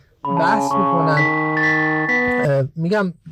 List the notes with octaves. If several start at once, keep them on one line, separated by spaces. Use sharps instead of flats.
C#3 B5
A5
G#5
C#3 C#6
D#3 B6
A6
B6
B3 B6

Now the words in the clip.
بحث می‌کنن. میگم